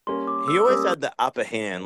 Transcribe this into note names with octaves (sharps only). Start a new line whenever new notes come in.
G3 A#3 C#4 C6
D6
E6
G3 A#3 C#4 D#6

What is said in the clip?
he always had the upper hand.